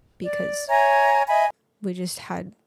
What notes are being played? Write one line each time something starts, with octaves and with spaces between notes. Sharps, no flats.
D5
C#5 E5 G#5 A#5
D#5 E5 G#5 B5